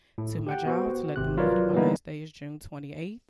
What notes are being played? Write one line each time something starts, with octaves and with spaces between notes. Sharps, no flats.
A2
G4 F#5 G5
B3 F#4 C5
G#1 C3 F#6
F#3 F4 A#4 B4 C#5 D5
E3 G3 A#3 B3 D#4 E4